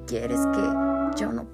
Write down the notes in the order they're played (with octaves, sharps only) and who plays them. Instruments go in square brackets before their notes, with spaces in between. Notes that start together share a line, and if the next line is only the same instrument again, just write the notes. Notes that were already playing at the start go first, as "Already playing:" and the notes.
[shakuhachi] C#4 [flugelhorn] D#5
[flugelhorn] E5
[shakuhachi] D#4
D4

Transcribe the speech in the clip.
quieres que yo no